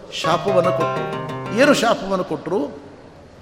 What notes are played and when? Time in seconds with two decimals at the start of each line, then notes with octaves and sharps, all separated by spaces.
0.24 C#5
0.32 D#3 D#5
0.48 C3 D#5
0.64 C3 C#5
0.80 G3 C5
0.96 D#3 A#4
1.13 C3
1.29 C3
1.46 G3
1.63 D#3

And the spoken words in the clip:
ಶಾಪವನ್ನು ಕೊಟ್ಟರು ಏನು ಶಾಪವನ್ನು ಕೊಟ್ಟರು